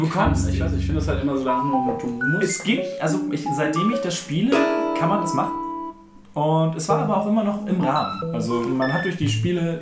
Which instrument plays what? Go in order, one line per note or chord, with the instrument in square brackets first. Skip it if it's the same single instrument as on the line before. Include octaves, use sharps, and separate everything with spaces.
[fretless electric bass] C#2 F#2 C#4
[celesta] B5
G5
A#4
F#6
C7
C#5
D4
G#5
D#4
D6
C#5
[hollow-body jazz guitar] D4 E4 G#4 A#4
[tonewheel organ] D#3
G#3
D4
E6
E3
F4
A6
A2